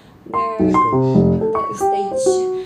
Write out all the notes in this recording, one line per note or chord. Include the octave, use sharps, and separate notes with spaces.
C6
B1
C6
C3
F1
A4
C#6
G4
C5
F#4